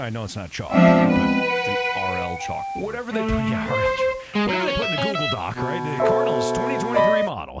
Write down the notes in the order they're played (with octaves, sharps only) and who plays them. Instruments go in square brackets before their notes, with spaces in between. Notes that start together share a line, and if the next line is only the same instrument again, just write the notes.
[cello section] F3 D4 E5 [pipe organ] G#3 B3 C4
[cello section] B4
[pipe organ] F#5
G5
[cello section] A3
C5
[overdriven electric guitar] G#3
F#3
C#4
E5
C#4
E5
[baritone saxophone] B2
[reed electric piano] A4 C5 E5
[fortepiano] D5 B5 [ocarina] D#5